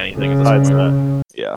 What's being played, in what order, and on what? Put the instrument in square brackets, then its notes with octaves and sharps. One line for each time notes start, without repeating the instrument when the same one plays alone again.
[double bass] C#3